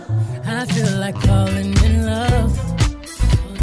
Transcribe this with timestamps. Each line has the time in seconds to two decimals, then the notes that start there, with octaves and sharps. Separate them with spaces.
0.09 A2
0.28 B2
0.47 D#3
0.66 C#3
0.94 B2
1.23 G#2
1.51 F#2
1.79 E2
2.07 F#2
2.35 F#2
2.63 E3